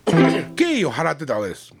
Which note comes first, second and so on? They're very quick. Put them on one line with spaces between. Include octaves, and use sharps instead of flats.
E3 G4 C4 E4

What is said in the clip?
敬意を払ってたわけです。